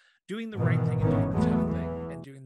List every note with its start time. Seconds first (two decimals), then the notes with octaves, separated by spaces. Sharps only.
0.57 G#2 B2 D#3 E3
0.99 G#1 A2 D#3 E3 B3 C#4
1.34 E2 F#3 G#3 A3 B3
1.66 E2 E3